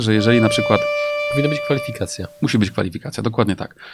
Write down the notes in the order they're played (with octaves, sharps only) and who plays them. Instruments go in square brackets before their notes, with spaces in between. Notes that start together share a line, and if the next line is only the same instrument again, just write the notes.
[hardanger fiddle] D5 D6